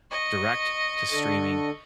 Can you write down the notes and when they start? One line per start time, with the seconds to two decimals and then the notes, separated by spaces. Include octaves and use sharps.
0.11 D#5 C#6
1.12 D3 D4 A4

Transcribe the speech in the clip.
direct to streaming.